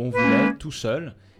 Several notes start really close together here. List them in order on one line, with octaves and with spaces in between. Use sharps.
B4 A#3 C#4 G#3